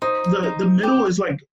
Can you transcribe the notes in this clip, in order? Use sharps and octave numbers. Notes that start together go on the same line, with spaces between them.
D#4 C5
D#4
G4